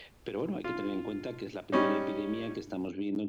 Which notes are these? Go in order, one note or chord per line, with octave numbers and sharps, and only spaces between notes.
F4
G3 C#4 D#4